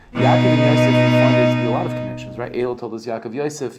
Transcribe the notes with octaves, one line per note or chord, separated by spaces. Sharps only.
B2 B3 D#4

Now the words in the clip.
Yaakov and Yosef, we find there to be a lot of connections, right? Eileh toldos Yaakov Yosef.